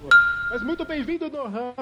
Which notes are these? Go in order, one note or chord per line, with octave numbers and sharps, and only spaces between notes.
F6